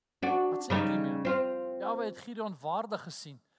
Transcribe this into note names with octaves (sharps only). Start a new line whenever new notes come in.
D4 F#4
C#3 G3 D#4
C4 F4